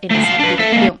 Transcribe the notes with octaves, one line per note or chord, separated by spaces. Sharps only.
A3 D4
F5 A5
D4 B4
A4 E5
G#3 A#3